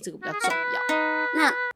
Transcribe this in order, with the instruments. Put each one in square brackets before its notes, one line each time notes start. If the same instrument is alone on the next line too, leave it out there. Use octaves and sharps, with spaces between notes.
[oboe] F#4
G#4
[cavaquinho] F#4 [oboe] A#4
[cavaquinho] E4 [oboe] B4
[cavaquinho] D#4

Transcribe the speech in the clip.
这个比较重要。那